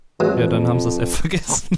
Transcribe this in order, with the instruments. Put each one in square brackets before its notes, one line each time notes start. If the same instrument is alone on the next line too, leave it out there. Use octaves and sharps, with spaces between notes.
[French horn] F2 [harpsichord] E3 F#3 G#3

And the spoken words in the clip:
Ja, dann haben sie das F vergessen.